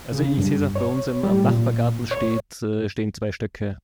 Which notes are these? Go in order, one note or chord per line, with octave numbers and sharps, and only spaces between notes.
C#3
G2
C#5
G3
A#2
C#5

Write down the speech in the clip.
Also ich sehe es auch bei uns im, am Nachbargarten steht, äh, stehen zwei Stöcke